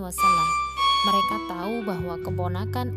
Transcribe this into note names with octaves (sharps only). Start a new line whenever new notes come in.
D6
C#6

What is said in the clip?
Wasallam mereka tahu bahwa keponakan